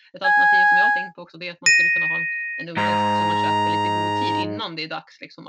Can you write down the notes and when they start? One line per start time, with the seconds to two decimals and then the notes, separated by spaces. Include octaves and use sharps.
0.25 G#5
1.66 A#6 D#7
2.77 G#2 A#5